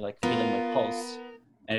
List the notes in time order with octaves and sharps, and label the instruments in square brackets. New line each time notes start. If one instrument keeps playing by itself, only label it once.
[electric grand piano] B3 [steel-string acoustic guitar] F4 [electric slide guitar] A#4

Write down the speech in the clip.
like feeling my pulse and